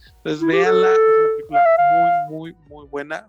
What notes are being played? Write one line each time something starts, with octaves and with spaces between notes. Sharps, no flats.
E4
G4
A4
F5
E5
F5